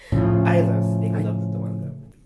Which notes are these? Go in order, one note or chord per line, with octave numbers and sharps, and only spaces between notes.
A2 C#3 F3